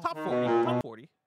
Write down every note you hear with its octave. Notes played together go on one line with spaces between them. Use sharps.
D#3
B2
A#2
B2